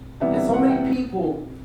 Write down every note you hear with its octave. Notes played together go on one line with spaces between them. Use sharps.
C3 E3 G3 B3 E5
E5
F#5
G5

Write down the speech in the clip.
And so many people